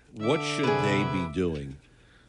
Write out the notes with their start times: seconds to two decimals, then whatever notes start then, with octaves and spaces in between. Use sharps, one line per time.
0.20 D3 E5 D6
0.63 C3 G#4 B4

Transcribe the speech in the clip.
What should they be doing?